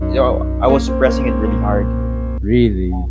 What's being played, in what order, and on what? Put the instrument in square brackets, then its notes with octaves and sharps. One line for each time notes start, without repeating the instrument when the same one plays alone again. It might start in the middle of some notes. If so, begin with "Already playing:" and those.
Already playing: [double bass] F#2 [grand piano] D#4
[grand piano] A#3 C#4
C4
A#3 C#4
C4
[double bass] A#2 [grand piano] A#3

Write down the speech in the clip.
You know, I was suppressing it really hard. Really.